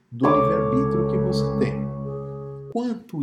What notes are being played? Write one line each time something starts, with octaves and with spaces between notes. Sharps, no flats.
C#2 A4 C#5 D6
G#4